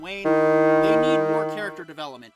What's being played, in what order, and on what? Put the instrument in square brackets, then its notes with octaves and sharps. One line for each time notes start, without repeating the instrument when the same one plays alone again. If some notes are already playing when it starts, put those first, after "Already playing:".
[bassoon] D#3 [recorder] E4